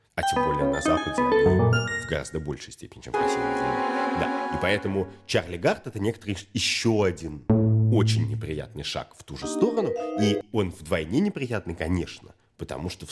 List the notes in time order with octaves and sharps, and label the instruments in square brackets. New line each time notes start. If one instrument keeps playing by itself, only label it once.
[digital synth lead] G5
B3
C#3
A6
D#4
G#5
B3
A4
F#2
A#2
F6
A#6
[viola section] A#3 C#4 [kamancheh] C4 [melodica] F#4 B4 G#5 [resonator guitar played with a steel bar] G#4
[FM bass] A2
[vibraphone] A#3 D4 D#4 G4 D#5 F#5
A#4
A#4 B4
D#4 C5 E5 F5
D#4 G4 G#4 B4 C5